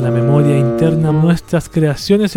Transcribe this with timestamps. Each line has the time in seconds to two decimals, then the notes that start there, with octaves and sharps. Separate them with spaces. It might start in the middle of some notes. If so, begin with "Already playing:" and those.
Already playing: A#2
1.07 D#3